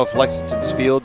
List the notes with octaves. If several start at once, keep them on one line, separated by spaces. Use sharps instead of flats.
D5
E2 C#5
D#5
C3 D#3 F#3 D5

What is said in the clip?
if Lexington's field